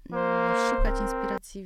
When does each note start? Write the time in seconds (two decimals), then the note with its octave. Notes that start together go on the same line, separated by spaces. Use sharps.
0.13 A#3 C5
0.49 C5
0.86 C4 A#4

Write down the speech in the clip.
mm, szukać inspiracji